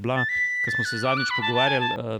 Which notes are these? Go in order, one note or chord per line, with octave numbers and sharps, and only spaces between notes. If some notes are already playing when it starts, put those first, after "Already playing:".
A6
B6
A6
F#6
D6
F#6
B5
A5
A5
G#5
A5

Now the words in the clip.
bla. Ker smo se zadnjič pogovarjali uh,